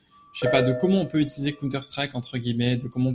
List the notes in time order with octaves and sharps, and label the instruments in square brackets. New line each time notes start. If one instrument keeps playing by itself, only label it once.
[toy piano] B4 D#5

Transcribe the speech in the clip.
je sais pas de comment on peut utiliser Counter Strike entre guillemets, de comment on